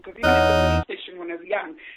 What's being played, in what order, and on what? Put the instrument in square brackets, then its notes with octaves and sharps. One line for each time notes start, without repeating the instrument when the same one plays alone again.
[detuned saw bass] E2 [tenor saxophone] D#4 [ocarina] C#5 [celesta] F#5 F6 F#6